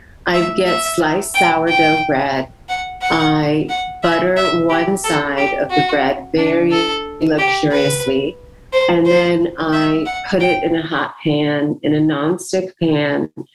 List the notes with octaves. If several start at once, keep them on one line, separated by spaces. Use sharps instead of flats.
E5
E5
G5
G5
F#5
F#5
F#5
E5
E5
G4
A4
G4
F#4
D4
A4
G4
B4
C5
C5
E5
F#5
G5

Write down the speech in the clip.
I get sliced sourdough bread. I butter one side of the bread very luxuriously. And then I put it in a hot pan, in a nonstick pan,